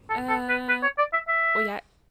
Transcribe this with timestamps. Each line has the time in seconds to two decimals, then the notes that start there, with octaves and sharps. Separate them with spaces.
0.10 A4
0.29 A4
0.49 B4
0.69 B4
0.83 C#5
0.98 D5
1.14 E5
1.28 E5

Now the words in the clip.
Eh, og jeg